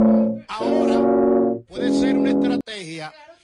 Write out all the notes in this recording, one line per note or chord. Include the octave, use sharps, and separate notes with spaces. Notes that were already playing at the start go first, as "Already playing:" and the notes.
Already playing: A#2 F3 A3 C#4
A#2 F#3 A#3 C#4 F#4
E2 B2 G#3 C#4